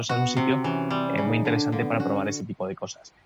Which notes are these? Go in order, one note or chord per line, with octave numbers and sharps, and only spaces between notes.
B3 F#4
C3 C4
E3 C#4
G3 C4
C#4
C#3
D#4
D3 D4
D3 A#3
B3
C4
C#4 F#4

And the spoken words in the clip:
O sea, es un sitio eh, muy interesante para probar ese tipo de cosas.